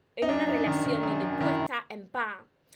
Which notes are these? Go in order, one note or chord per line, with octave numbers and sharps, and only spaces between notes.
D#4
F#2 D4
F#2 D#4
D#3
D#3
F#2
F#2
D#3 E4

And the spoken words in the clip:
en una relación donde tú estás en paz,